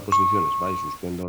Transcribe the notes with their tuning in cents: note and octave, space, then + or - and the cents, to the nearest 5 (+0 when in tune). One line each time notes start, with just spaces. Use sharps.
C#6 -25